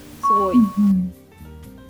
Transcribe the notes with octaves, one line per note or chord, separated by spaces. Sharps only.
C#6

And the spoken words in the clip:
すごいうん